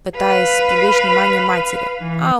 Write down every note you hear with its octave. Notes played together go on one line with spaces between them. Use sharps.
B4 F5
E3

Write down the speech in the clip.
пытаясь привлечь внимание матери. А